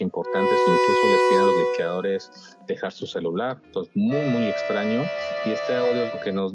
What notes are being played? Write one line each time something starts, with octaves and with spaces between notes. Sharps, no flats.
F#4 B4
D5 E5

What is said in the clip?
importantes incluso les piden a los legisladores dejar su celular. Entonces muy, muy extraño. Y este audio lo que nos